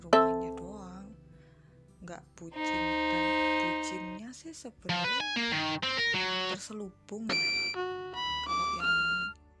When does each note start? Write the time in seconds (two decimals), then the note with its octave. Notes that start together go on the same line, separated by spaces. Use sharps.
0.13 C4 A4 E5
2.54 D#4 C5
4.90 F3
5.04 B4
5.20 G#5
5.36 A#3
5.52 D#3
5.83 C4
5.97 A#4
6.14 F#3
7.29 D7
7.76 F#4
8.15 B5
8.48 D6
8.82 F6